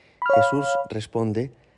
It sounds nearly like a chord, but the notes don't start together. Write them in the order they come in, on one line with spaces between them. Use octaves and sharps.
B5 F6 C#5 F5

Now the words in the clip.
Jesús responde,